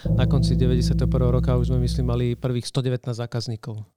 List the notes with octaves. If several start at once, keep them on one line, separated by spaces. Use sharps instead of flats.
B1 A2 E3 F3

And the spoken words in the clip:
na konci 91. roka už sme myslím mali prvých 119 zákazníkov.